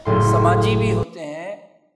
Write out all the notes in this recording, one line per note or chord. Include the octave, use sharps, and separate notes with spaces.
F#1 A2 C6